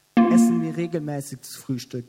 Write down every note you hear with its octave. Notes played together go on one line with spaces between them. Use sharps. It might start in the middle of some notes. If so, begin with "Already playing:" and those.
A#3 F4